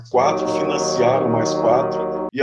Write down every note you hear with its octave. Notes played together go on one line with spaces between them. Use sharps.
D#2 D#3 F#3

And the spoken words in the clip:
quatro, financiaram mais quatro, e